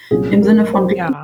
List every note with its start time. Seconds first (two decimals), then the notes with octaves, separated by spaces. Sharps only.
0.11 C2 A#2 F#3 C#4 F4 G#4
0.42 A#4
0.74 C5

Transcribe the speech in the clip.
im Sinne von richtig ja.